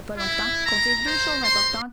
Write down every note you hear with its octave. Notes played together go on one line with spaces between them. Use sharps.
E4
A#5
C5
C6